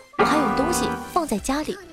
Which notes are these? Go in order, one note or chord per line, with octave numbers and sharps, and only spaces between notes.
E2 A#3 B3 C#4 G4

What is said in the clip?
我还有东西放在家里，